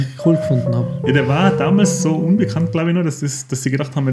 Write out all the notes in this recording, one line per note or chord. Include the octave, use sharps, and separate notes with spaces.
D5
F3 D#5
F3 D5
C#5
C#3 C5
F#2 A4
C#3
A#4
F3
F#3 B4
F#3
A2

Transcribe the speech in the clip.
äh, cool gefunden habe. ja, der war damals so unbekannt, glaube ich, nur, dass, das, dass sie gedacht haben,